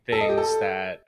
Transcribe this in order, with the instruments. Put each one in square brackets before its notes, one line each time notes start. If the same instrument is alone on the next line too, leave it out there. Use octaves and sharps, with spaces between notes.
[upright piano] A4
D#5
G4
A4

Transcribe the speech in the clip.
things that